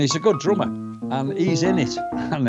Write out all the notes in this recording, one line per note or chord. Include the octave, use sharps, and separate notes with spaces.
C#6
D#6
A2
A2
A#2
G3
E3
B1
F4
F5
B1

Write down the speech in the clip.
he's a good drummer, and he's in it. And